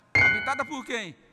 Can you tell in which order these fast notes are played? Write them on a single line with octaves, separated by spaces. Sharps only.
C7 C#7 F#6